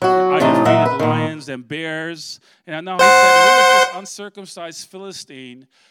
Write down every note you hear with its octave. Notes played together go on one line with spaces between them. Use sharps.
F#3 F#4
A2 C3 E3 A3 D4 D#4
A#2 F#3 D#5 E5 F#5
B4
A#2 D#3
C5 F#5 C6